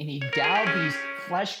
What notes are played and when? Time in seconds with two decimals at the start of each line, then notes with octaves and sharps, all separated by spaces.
0.22 C#5
0.33 A#4
0.44 G#4
0.55 G4
0.67 C#4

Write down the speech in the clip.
And he endowed these flesh